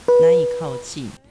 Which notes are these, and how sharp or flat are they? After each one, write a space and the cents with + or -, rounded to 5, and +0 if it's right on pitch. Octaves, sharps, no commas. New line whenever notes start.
B4 -20